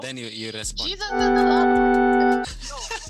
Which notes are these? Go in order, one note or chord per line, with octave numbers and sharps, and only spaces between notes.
B3 G4 A4 F#5